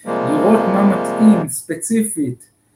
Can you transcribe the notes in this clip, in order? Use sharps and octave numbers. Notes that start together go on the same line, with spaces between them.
C3 F3 G3 G#3 A#3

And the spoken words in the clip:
לראות מה מתאים ספציפית